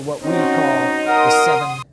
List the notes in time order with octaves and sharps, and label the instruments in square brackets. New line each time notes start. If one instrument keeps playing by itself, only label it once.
[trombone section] F#3 D#4 [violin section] C4 C#4 F#4
[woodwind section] A#4 [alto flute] F#5 [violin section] C6 D#6